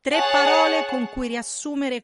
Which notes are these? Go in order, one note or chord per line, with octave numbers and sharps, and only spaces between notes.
G#4 C#5 F#5 A5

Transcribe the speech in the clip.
Tre parole con cui riassumere